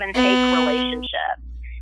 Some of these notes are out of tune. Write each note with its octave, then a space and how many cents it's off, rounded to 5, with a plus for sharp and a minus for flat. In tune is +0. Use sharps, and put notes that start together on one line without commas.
B3 +30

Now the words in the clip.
and take relationship.